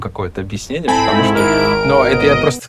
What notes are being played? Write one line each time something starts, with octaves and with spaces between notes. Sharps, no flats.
G#2 C4 E4 A4 G#5 A5 B5
G#1 A#4 D7
B3 D#5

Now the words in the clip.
какое-то объяснение, потому что... Но это я просто